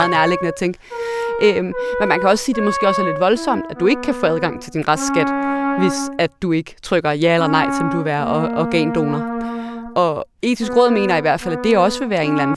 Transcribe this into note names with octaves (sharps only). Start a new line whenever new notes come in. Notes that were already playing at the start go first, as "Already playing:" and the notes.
Already playing: C#5
A#4
B4
C#5
E4
B3
C#4
C#4
A#3
B3
B3
C#4